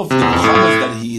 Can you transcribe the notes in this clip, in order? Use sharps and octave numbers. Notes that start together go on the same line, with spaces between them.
C3
E2
F2
A2
A2